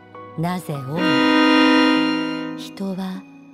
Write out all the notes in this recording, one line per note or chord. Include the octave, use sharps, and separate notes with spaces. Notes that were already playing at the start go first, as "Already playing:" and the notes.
C4 D#4 B4 F6